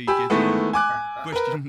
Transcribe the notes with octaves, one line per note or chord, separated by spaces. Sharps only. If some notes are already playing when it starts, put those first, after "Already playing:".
G4 G#5 B5 E6
D#3 E3 G#3 A3 B3
G#5 D6 F#6
A#4 B4